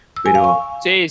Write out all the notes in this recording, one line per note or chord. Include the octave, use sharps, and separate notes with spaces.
E6
G#5
F5
C#6